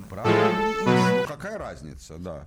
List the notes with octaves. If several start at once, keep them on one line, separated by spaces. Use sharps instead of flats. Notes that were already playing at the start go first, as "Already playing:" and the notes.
A2 F3 G#3 A4
B2 F#3 B4